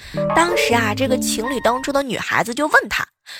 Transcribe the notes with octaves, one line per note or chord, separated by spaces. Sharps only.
D#3 G3 D5
D#5 G#5 A5 C6 C#6 D#6
A4 A#4 C#5 D5
G#2 C4
A3 D4
A#5 C6 A#6